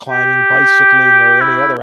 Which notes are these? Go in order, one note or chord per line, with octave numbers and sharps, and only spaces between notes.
G4
E4